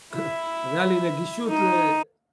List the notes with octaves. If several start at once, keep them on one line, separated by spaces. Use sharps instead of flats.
E4
D#4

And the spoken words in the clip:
אז היה לי נגישות